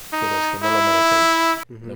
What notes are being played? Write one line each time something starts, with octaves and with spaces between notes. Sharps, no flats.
D#4
E4